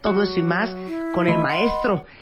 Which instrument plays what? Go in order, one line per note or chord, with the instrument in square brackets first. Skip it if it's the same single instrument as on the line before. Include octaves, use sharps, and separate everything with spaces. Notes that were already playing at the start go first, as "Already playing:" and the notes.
[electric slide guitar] F#3 F#4
[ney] E4
[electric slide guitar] D#3 F3 A3 [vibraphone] D#5 B5
[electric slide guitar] F#5 [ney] C6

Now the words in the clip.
Todo eso y más con el maestro